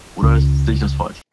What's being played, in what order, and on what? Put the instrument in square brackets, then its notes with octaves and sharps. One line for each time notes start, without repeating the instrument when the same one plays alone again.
[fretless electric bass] C#2